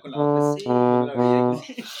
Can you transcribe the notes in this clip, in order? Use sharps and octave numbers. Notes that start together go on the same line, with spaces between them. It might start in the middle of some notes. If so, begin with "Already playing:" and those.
D3
B2
B2